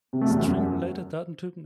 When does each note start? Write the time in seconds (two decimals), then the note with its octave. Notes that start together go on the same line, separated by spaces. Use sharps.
0.13 C3
0.21 A3
0.30 E2
0.38 F#2